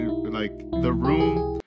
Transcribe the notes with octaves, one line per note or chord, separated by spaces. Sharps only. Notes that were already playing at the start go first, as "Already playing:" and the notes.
Already playing: B1 B2 G#3 D#4 F4 G4
E4
C#2 C3 F3 E4
G4
G#4
G#4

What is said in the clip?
like the room,